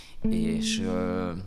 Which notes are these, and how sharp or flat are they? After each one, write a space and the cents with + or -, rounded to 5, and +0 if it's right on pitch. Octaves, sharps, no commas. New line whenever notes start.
A3 +5